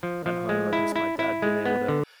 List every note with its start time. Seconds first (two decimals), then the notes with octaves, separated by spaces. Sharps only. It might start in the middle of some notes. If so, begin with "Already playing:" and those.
0.03 F3
0.26 F3
0.49 G#3
0.73 E4
0.96 E4
1.19 E4
1.42 G#3
1.65 B3
1.88 D3